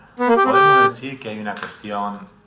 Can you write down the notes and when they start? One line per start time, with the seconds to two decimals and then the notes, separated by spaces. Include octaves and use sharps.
0.20 B3
0.28 A#3
0.36 G4
0.45 C4
0.53 G4